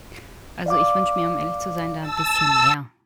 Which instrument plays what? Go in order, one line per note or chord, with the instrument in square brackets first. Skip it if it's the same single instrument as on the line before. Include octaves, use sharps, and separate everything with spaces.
[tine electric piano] D5 F5 D6
[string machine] A5 E6